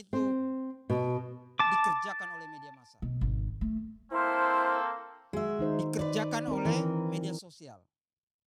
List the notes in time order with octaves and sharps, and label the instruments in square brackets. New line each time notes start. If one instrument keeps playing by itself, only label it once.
[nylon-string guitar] C4
B2
[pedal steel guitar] A5 D6
[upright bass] B2
G#1
A3
[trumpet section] A#3 C4 A4 [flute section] E4 C5 F6
[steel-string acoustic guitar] G#3 E5 [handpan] F#4
[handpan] D#3 D#4 C5
[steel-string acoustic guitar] B4 D5
[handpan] C4 A#4
[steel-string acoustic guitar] E3